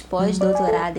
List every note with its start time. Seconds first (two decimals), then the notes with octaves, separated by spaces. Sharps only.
0.19 F#3
0.41 D5
0.55 G#5
0.68 A4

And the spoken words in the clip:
pós-doutorado